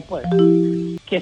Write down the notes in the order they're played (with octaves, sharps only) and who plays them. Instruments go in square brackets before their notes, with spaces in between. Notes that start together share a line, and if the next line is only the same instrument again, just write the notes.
[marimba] F3
G4
E4